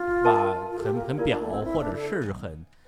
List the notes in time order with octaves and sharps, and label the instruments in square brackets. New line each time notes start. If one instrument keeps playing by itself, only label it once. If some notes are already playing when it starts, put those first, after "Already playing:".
Already playing: [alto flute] F4
[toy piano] A#4 E5 A5
[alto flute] F4
A4
G4
A#3
[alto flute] A#3 [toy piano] F4 A#4 D5
[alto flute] D4
A3
C4
E4
D4
A4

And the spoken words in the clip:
是吧？很很表，或者是很